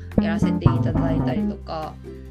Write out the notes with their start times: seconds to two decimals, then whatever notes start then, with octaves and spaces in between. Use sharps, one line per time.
0.18 G#3
0.42 F3 G#3 D4
0.65 A2 C3 B3
0.94 G#1 D#2 C4 C#4
1.19 C3 B3
1.36 G#3